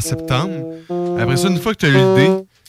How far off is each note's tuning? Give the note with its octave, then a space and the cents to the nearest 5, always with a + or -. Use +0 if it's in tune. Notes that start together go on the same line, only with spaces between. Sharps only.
E3 -25
F3 +10
F#3 +45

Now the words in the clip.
septembre. Après ça, une fois que tu as eu l'idée,